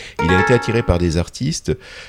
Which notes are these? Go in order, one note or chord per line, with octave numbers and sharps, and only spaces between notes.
A#4
C#4
A4